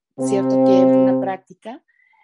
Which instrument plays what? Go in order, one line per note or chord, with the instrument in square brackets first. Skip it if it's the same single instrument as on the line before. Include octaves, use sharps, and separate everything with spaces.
[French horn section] C3 C4